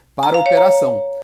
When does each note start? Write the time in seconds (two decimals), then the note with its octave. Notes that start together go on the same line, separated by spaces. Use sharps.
0.23 A#5
0.34 F5
0.46 C#5
0.57 A#5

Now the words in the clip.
para a operação.